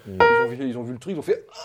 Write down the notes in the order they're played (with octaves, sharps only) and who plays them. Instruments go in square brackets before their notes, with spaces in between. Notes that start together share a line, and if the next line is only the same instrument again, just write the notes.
[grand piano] A#4